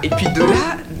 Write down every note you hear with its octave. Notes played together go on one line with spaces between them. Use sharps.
G2 E5
F#5
F#3 B3 C5
G4
F#4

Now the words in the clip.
Et puis de là,